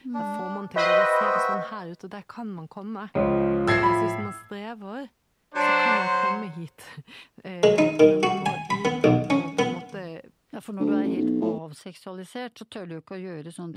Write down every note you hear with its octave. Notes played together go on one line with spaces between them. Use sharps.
D4
F#4 B4 C5 D#5 E5 G5
C#2 F3 C#4
A2 E5 E6 G#6 C7
B5
F#3 D4 C5
C5
G#3
D#4
D#3
F#4
G#5
B5
B3
B1
C#4
B3
D2
A1
B1
A2